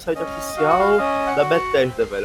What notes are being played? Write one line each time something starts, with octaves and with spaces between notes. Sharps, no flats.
C#4 D#5
F#4 F5
F#5
F5
C#4 D#5
F#5
F#4
F#5
C4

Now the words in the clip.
site oficial da Bethesda, velho,